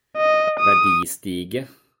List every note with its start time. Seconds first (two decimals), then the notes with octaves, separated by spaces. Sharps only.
0.17 D#5
0.60 D#6